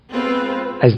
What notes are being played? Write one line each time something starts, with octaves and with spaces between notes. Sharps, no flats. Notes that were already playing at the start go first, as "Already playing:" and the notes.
G#3 B3 C4 F4 B4 C5